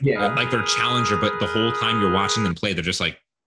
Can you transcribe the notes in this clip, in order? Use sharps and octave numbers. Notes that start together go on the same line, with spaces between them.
G#4 A#4 B4 D#6 F6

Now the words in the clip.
Yeah. Like they're challenger, but the whole time you're watching them play, they're just like